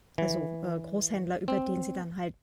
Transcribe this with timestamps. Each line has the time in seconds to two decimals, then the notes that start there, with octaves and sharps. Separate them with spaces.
0.18 E3
1.48 C4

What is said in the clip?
also äh, Großhändler, über den sie dann halt